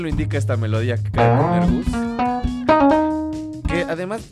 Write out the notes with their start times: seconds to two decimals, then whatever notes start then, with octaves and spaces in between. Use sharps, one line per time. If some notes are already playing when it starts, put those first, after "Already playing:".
0.12 A#2
0.17 G#2
1.14 G#2
1.18 A#2
1.43 F3
1.68 B3
1.86 B3
1.93 A#3
2.19 B3
2.43 B3
2.69 D#4
2.80 C#4
2.91 D#4
3.65 D#4
3.69 C#4